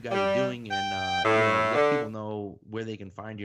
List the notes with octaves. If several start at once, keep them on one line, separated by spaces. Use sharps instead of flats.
G3
G5
A2
D3